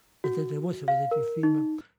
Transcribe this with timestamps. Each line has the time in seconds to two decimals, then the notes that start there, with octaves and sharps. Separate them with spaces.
0.24 F#4
0.88 F5
1.11 A#4
1.43 D#4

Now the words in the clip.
vedete voi se vedete il film,